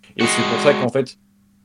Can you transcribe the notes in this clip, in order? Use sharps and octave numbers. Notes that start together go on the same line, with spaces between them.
G#3 F#4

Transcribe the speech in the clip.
Et c'est pour ça qu'en fait,